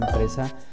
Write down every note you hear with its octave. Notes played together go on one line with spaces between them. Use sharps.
F#5
G5
C#5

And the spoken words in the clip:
empresa